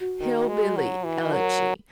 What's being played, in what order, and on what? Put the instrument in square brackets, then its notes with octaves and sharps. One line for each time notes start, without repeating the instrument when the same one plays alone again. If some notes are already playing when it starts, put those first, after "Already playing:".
Already playing: [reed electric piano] F#4
[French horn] D#3
G#3
F#3
E3
[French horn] F#3 [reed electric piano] A#4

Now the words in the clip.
《Hillbilly Elegy》。